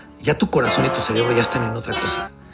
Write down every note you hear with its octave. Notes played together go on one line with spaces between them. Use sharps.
F2 G#2 D3 E3 F4 E5
G#2 C3 F3 C#4
G3 F4 F#4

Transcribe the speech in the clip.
ya tu corazón y tu cerebro ya están en otra cosa.